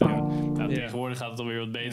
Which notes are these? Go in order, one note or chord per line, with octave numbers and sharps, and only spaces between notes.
D3 F3 A#3